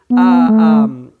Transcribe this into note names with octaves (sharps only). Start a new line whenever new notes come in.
B3
A3